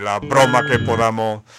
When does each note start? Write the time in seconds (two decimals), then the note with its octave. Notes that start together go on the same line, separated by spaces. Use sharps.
0.22 D3
0.39 F6 G#6 F#7
0.73 G2 A#2 D3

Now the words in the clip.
la broma que podamos